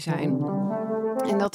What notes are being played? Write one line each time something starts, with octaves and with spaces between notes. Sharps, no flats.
E3
D3
C3
D3
G3
A3
A3
A3
C4
A3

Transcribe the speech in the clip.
zijn en dat